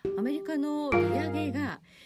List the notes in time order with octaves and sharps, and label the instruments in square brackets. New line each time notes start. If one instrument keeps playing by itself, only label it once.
[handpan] G4
[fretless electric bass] G2 [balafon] F4 [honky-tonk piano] G#4 A#4 F5